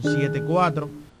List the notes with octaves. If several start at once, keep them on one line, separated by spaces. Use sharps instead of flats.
D#3 D4 G#4 F#6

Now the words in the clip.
7-4.